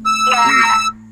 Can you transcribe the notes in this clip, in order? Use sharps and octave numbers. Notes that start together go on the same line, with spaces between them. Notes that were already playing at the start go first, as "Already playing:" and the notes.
E6